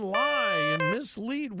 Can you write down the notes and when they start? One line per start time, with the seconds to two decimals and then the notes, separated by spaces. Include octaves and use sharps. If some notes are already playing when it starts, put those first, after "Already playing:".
0.14 D5
0.80 C5